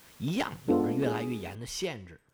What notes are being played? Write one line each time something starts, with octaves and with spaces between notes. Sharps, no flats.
G#3 B3 D4 F4 A4
G#4